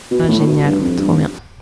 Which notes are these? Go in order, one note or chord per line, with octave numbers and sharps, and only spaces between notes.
B2
A2
A2
B2
G2
F2
G2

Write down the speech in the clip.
Ah, génial, trop bien.